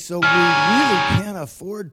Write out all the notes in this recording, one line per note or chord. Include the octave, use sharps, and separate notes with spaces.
G3 D#4 C#5 G#5 F6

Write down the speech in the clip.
so we really can't afford